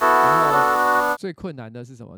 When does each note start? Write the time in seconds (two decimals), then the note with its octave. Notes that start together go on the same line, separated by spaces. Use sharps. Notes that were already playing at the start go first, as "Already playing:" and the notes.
Already playing: B3 E4 F#4 A4
0.50 B3 D4 F#4